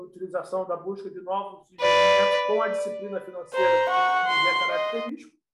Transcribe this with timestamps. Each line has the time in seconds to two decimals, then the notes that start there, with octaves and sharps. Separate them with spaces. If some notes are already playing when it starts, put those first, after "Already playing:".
1.80 B4 D5
3.54 C5 A#5
3.90 F#5 C#6
4.26 C6
4.69 D#5